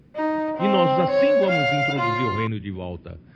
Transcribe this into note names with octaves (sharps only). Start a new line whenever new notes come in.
D#4
C4
C#5
F5
F4